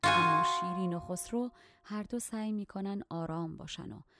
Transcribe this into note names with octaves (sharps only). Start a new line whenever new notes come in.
F4 F#4 G#5